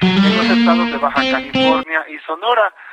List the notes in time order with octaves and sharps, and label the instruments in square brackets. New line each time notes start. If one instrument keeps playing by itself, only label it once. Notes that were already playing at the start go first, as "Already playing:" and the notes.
[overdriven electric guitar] F#3
G3
A3
A#3
C4
C4